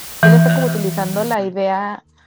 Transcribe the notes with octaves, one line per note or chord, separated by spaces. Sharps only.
E3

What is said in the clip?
que él está como Ah, utilizando la idea,